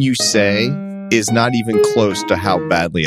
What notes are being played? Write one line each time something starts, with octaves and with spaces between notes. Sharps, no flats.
D#5
G3
F#5
G#4
D#4
D#3